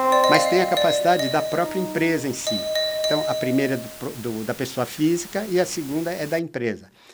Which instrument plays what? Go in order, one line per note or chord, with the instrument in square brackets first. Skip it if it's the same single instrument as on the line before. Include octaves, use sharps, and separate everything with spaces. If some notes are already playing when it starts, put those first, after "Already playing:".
Already playing: [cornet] C4
[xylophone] D5
D#5
F5
D5
D#5
[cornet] D#4
[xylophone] D#5
D#5
D#5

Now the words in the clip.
Mas tem a capacidade da própria empresa em si. Então, a primeira é do, do, da pessoa física e a segunda é da empresa,